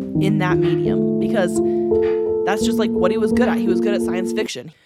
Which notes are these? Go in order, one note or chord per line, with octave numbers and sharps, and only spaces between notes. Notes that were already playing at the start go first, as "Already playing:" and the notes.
Already playing: G3 C4
D#3
F4
A3
F4
F4
A4
A4
A#3
A4
A#3
F4
A4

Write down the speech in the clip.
in that medium because that's just like what he was good at. He was good at science fiction.